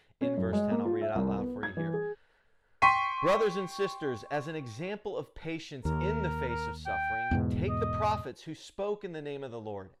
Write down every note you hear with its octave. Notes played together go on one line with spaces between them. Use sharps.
C#4
F#2
G#3
A#3
F4
E5
C2
B3
G#6
E3
G#4
G5 C6 C#6 B6 D#7
D#2 A#4
A#4
G5
E2 G#2 B2
D#5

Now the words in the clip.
in verse 10. I'll read it out loud for you here. Brothers and sisters, as an example of patience in the face of suffering, take the prophets who spoke in the name of the Lord.